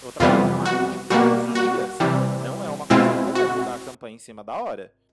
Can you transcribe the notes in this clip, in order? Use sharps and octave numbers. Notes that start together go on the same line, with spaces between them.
F2 C3 E3 G3 B3 F4
F#4
B2 G3 A#3 F#4
F#4
C3 E3 G3
B2 G#3 C4 E4 F4
F#4